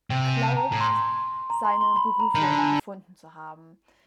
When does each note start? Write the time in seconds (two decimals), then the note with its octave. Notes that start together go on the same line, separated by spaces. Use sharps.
0.10 C3 G5
0.26 G#5
0.42 A5
0.57 A#5
0.72 A2
0.80 C6
1.50 A#5
1.65 C6
1.81 C6
1.96 B5
2.20 A#5
2.34 D#3 A#5
2.43 D3 A5
2.58 G#5